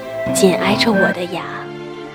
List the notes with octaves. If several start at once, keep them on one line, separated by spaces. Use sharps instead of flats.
E5
B1 C4
F1
F#3 G#3 A3 D5 G6